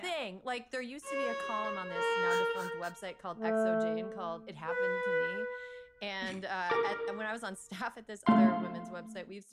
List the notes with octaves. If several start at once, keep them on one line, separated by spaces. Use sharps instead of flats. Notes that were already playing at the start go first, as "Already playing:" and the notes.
C#5
A#4
A3
B4
A#4 D6
A3 F5 C6